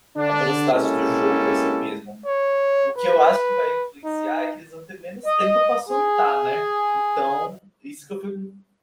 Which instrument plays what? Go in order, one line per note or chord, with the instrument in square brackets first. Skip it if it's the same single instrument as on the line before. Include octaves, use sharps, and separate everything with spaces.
[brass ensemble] D3 D4
G#3 A#3 C#4 E4 G4 A4
[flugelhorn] C#5
B4
D#4
[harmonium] D#5
G#4